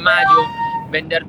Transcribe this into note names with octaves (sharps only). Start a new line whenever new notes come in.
E5
G5
D6
A#5